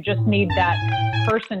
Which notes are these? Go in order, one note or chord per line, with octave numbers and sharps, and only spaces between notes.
A#2
A2
G#2
G2
F#2 A5
G#2
G#5
A2
G5
A2
A2 G#5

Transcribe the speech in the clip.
just need that person